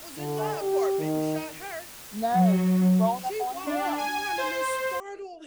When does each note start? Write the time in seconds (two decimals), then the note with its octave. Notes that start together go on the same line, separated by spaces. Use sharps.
0.17 D3
0.61 G4
0.99 D#3
2.34 F#3
3.67 D4
3.98 G#5
4.38 C5